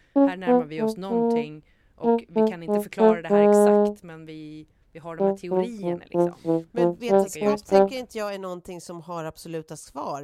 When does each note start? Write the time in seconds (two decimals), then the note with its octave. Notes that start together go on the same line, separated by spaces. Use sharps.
0.16 C#4
0.47 B3
0.79 A3
1.11 A#3
2.04 A#3
2.36 A3
2.68 G#3
3.00 A3
3.31 G#3
5.20 G3
5.51 F#3
5.83 F3
6.15 F3
6.46 E3
6.78 F3
7.10 G3
7.42 G#3
7.72 G3